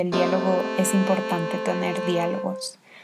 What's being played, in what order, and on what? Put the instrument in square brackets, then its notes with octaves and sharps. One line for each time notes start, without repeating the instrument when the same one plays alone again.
[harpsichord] C3 A#3 D#4 [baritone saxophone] A3 [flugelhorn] C5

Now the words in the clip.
el diálogo es importante tener diálogos,